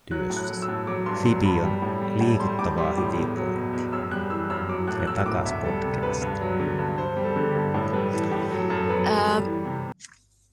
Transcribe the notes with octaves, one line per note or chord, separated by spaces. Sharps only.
F#3 F#6
A2
F#6
F#3
E6
A2
F#3 D6
G2 C6
F#3 C6
G2 B5
G3
A2
G3
A2
G3 C6
A2 D6
G3 C6
A2 D6
E2
F#3
B2
E2
F#2 E6
G3 F#6
E3 E6
F#2 E6
F#3 D6
A2 F#6
F#6
F#3 E6
A2 D6
D2 E5
G3 A4
C3
D2 B4
G2
F#3
D3
G2
G2 C5
G3
A4
D3
G4
G2
A2 A4
G3 B4
E3 A4
A2 G4
F#3 A4
F#2 A4
F#3 B4
F#2 A4
G3
E3
C3